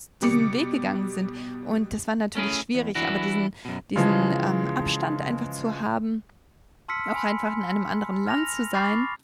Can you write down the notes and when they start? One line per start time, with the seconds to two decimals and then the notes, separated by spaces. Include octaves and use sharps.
0.22 B2 G3 D6 C#7
2.35 A3 C#4 E4 G#4
2.75 E2
2.95 E3 D4 E4 F#4
3.65 F#2 B2
3.96 C#3 E3 F3 G#3
6.88 A5 C6 E6 F6 B6 C#7
7.14 G#5 B5 C6
8.26 F6 A#6 F7
8.74 B5 C#6 D6 F6 A6 C7